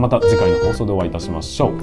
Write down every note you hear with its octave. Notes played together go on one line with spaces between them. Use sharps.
A#4